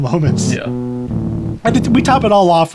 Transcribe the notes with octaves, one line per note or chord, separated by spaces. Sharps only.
G#2 D3 F#3 A3
B2
D1 A#1 A2 E3
D2 G2 A#2 E3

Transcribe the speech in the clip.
moments. Yeah, and it, we top it all off